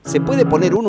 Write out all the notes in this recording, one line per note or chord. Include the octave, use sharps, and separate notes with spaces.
C#3 E3
C#3 E3
G#3 B3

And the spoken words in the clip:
¿Se puede poner uno